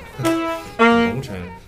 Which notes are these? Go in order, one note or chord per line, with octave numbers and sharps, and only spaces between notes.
E4
A#3